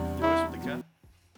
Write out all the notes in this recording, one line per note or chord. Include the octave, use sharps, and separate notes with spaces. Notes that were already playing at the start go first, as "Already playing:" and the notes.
Already playing: E2 C3 G3 D4
E4
B2 F#3 B3 F#4